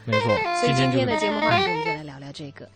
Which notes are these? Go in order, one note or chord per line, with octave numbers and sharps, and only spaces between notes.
C5
A#4
C5
A4
F4
D#4
D#4
D4
D#4
F4
G4
A4
A#4
A4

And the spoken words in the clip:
没错，所以今天的节目话题，我们就来聊聊这个。